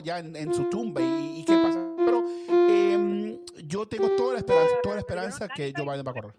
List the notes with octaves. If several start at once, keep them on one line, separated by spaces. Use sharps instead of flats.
F4
E4
E4
F4
F4
G4
B4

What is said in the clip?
Ya en, su tumba y, qué pasa. Pero em, yo tengo toda la esperanza, toda la esperanza que Joe Biden va a correr.